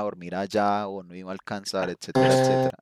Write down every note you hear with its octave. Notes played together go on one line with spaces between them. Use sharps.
C3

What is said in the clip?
dormir allá o no iba a alcanzar, etcétera, etcétera.